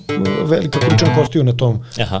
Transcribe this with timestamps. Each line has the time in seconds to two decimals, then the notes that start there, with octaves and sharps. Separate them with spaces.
0.09 D3
0.25 D3
0.74 C#3
0.81 B2
0.90 A2
0.98 A#2
1.05 B2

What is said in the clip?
velika količina kostiju na tom, Aha.